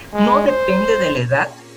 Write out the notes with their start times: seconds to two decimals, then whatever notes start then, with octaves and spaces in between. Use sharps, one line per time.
0.13 G#3
0.48 C5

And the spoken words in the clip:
no depende de la edad.